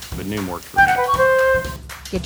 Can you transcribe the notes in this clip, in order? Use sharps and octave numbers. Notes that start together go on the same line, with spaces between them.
G5
F#5
B4
C#6
C5